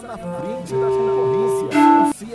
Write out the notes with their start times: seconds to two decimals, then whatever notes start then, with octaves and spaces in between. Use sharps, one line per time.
0.21 F3
0.69 C3
1.72 D4 E4